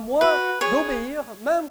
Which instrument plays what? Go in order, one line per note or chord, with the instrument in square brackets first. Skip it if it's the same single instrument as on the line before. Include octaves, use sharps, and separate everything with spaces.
[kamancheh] F#4 [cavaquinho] B4
[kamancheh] G#4 [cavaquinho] C#5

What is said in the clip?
moi d'obéir, même